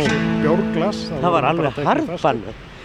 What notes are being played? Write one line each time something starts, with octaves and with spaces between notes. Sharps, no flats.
E3 A3